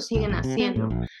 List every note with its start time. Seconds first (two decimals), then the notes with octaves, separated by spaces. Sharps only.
0.15 C2
0.29 A1
0.44 C3
0.59 B3
0.76 A2
0.90 A#1